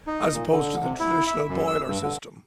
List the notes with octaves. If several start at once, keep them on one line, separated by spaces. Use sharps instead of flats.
D#4
A#2
D3
C3
E4
E5
F#2
E6
G2
D3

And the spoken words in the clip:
as opposed to the traditional boiler system.